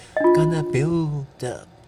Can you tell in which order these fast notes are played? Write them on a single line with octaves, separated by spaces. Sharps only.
D#5 D4 F4